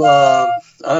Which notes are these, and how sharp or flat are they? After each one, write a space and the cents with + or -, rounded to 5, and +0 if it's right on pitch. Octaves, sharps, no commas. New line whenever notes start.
F5 +10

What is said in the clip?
uh, I